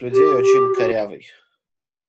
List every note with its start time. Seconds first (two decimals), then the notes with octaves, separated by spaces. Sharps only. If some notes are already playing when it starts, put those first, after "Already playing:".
0.12 G4
0.42 G4
0.73 F#4